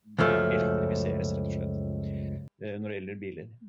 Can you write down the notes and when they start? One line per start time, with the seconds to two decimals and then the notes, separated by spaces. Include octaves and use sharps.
0.19 C#2 F#2 F3 A3